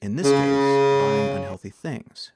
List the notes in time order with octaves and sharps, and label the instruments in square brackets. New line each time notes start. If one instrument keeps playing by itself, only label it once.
[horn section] C#3